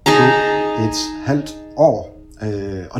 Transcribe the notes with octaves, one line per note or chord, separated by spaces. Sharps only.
D#4 G#4 A5 A#5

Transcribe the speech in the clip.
på et halvt år. Øh, og